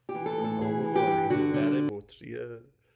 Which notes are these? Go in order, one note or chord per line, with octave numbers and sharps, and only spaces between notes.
G4
E3
A4
A2
A4
E3 G#4
E3
G4
G2
D3 F#4
D3